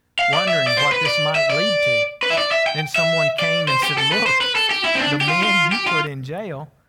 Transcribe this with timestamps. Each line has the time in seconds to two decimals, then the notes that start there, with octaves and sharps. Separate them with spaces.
0.19 F5
0.33 D5
0.48 E5
0.67 D5
0.77 C5
0.92 B4
1.06 D5
1.35 E5
1.50 D5
2.23 B4
2.30 E5
2.38 D5
2.52 E5
2.66 G5
2.96 E5
3.39 D5
3.68 C5
3.83 G4
3.98 A4
4.12 B4
4.26 C5
4.41 B4
4.55 A4
4.71 G4
4.85 E4
4.95 C4
4.99 D4
5.21 G4
5.29 F4
5.43 F4
5.72 G4
5.87 F4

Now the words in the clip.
wondering what this might lead to. Then someone came and said, Look, the men you put in jail